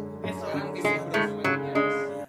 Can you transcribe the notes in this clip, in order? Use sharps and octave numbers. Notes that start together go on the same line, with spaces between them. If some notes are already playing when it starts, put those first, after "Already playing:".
Already playing: F#2 D3 G#3
F#2
D3
C#3 G#3
A2 G#3 A3
C#3 F#3
G#3 D4